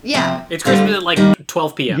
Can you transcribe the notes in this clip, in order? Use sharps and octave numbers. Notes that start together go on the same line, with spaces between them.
C3 F3 C4
D3 G3 C4 F4
D#3 G3 A#3 D#4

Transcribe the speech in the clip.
Yeah. It's Christmas at like 12 p.m.